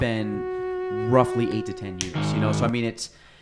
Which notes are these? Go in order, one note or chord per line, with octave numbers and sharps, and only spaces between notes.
F#4
G#2 D#3